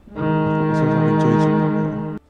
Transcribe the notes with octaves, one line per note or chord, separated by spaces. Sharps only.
D#3 G#3